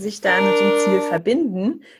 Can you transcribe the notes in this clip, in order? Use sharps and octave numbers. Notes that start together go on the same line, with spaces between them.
D4 A#4